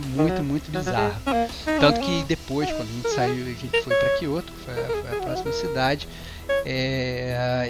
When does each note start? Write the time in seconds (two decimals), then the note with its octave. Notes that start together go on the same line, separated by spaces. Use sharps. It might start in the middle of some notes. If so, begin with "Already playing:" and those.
0.18 D#3
0.29 F#3
0.75 F#3
0.86 F#3
0.97 G#3
1.27 C#4
1.33 A#3
1.67 D#4
1.78 C#4
1.90 A#3
2.01 C#4
2.61 F#4
2.70 D#4
3.05 A#4
3.12 G#4
3.19 F#4
3.27 G#4
3.73 A#4
3.91 C#5
4.76 A#4
4.89 A#4
4.94 G#4
5.12 G#4
5.20 F#4
5.27 D#4
5.35 F#4
5.46 A#4
6.49 C#5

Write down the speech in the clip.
muito, muito bizarro. Tanto que depois, quando a gente saiu, a gente foi para Kyoto, foi, foi a próxima cidade, é,